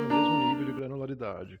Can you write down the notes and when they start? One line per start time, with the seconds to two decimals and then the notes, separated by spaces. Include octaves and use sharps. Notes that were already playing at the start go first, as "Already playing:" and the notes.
Already playing: A#3
0.10 D4 A#5